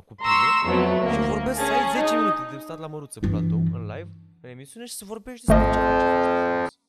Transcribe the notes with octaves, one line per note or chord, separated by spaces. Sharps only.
A#5 C6 C#6 E6
F2 F#3 A3 B3
D2 A#3
C#4 G#4 A5
D#4
G2 E3
G#1 F2 F3 A3 D#5